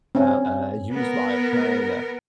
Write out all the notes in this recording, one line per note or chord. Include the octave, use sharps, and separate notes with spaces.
C4 C#4
B3 A#4